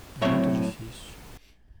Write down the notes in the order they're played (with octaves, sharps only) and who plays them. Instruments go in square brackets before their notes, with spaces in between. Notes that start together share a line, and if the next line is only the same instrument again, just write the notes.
[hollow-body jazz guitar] A2 F#3 C4 C#5 E5